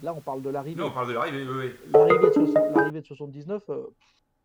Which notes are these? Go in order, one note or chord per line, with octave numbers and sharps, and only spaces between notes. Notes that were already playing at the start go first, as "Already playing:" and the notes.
A4 C#5 D#5 F#5
A#4 B4 D#6 C7
G#4 A4 B4
D4 D#4
D#5
E4 G#4 G#5 G6